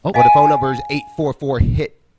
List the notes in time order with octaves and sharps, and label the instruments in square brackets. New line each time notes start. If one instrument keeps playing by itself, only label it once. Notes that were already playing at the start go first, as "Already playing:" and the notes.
[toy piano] D#5 F5 G#5